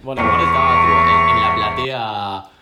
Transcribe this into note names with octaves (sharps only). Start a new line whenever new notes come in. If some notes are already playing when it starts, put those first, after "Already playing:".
E2 C#5